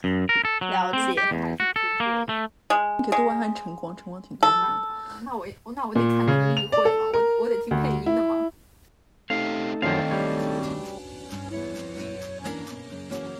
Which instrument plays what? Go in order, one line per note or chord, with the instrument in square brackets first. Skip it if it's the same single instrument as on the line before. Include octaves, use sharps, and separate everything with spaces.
[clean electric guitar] F#2
A#4
A4
F#3
C4
G4
E2
F#4
A4
A#3
A3
[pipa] G#3
G#3
A4
[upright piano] A#2
C#3
F7
D5
A4
A#4
D2
E4
[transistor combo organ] A3 D#4 A4 [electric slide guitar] C4 C#4 G4 [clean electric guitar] F5
[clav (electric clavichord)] F#2 F3 [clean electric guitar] D#3 F5 [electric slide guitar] C4 D4
[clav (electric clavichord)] G3 C#5